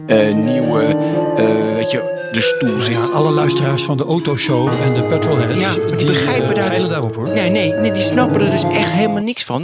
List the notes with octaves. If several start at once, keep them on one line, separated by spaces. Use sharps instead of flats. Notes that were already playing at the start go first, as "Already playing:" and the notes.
Already playing: D#3
D3 D#5
D#5
D#3
C#5
D#3 D5
D3
D#3
E3
F3
C#5
C5
B4
F#4
F4
E3
C#3
E4
D#4
B2
A#2 G#4
G#2
A2
A4
A2
A#2
A2
G#2 C#5
G#2
E3
D#3
D3
C#3 B4
F3 E5
F3 F5
E3 F5